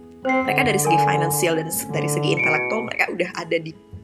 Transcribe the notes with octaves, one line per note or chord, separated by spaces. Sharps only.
C4 C5 C7
D3 F#5
A#4 G#5
D3
B2 C#7 D7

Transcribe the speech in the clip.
mereka dari segi finansial dan dari segi intelektual mereka udah ada di